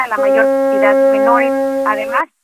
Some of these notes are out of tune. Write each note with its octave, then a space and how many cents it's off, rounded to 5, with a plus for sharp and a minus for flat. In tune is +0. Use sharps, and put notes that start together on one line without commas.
C#4 -40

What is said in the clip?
a la mayor cantidad de menores. Además,